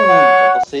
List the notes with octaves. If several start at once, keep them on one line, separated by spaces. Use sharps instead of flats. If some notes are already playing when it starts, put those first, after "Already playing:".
Already playing: C#5
F#5